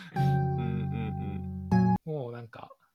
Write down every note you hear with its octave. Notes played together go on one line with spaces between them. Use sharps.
F2 C#3 F#3 G5
A#2 F#3 G#5